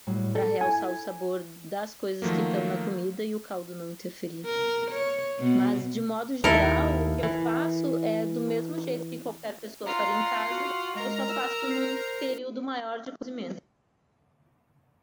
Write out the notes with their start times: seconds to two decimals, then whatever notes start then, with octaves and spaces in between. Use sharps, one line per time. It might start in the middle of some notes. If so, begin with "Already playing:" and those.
0.07 A2 F#3 G3
0.35 A4
0.61 E4 G#5
2.22 D#3 F3 F#3 A3 A#3
4.45 A#4
4.91 C#5
5.39 B2
6.44 D#2 E4 A4 A#4
7.23 E3
9.86 F4 F#5 A#5
10.51 F#4
10.95 G#3 A#4 A#5
11.29 E6
11.70 C5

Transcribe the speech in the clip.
para realçar o sabor das coisas que estão na comida e o caldo não interferir. Mas de modo geral, o que eu faço é do mesmo jeito que qualquer pessoa faria em casa, eu só faço num período maior de cozimento.